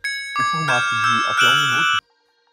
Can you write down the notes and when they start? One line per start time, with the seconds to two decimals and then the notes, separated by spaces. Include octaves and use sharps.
0.04 G#6 C#7
0.36 D6 G#6
0.68 F6 G6 G#6 E7
1.04 E6 G6
1.37 F6 F#6 D7 E7 F#7